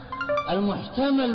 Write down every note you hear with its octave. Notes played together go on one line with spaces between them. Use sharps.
C6
F6
D5
D6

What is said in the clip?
المحتمل